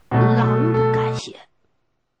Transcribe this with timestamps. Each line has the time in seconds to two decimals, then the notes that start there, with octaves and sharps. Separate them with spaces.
0.11 B2 F#3 A3 F#4
0.43 A4
0.74 A4
0.93 A4